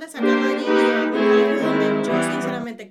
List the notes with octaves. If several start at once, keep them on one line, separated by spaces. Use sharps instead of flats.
A#3 D4 G4 C5
A#3 D#4 G4 B4
A3 C4 E4 G#4 C#5
D#3 G#3 C4 E4
E3 G3 B3